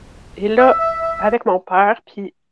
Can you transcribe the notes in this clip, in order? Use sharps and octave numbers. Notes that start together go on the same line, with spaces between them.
E5
E5
E5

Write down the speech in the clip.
Et là, avec mon père, puis